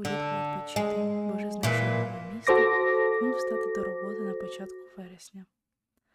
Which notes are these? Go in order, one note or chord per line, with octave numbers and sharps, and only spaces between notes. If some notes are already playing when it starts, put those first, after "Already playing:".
D3
G#3
A#2 E3
F#4 A4 C5 D6 A#6